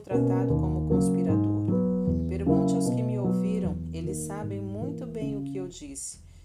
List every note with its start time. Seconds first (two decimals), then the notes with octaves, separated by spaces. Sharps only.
0.11 B2 A#3 C#4
0.49 D#2
0.90 C#3 F#3 A#3
1.29 G#2
1.68 F#3 B3
2.07 E2
2.46 C#3 F#3 A#3 E4
2.86 B2
3.24 F#3 B3
3.64 E2
4.04 D#3 A#3
4.43 G#2
4.81 E3 A#3
5.21 C#3